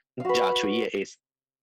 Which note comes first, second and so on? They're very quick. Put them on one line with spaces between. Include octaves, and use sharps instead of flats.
F5 F#4 B4